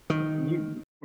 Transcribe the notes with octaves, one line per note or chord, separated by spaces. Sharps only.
D#3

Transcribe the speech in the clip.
You,